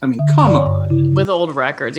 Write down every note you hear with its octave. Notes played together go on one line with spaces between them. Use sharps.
D3 E5
G2 D5
C#5
G2
C#3 E4